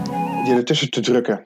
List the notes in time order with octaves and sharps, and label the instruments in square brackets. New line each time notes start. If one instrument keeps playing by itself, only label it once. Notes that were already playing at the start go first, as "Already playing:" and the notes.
Already playing: [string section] C#3 F3 G#3 B3
[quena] G#5
A#5
G#5